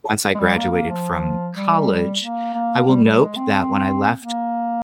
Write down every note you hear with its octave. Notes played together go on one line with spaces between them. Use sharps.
G#3
G3
A#3
A#3
F3
G3
A#3
A#3
G3
G3
G#3
C4
A#3